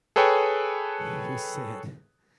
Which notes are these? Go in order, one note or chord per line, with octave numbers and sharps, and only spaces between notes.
G#4 A4 B4 C#5 G5